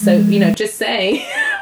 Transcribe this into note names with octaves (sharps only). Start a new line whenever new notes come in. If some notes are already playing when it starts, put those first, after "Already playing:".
Already playing: F3 G#3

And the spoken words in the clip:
So you know, just saying.